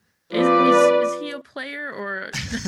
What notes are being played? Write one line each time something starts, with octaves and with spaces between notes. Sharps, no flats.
F3 C4 B4 D5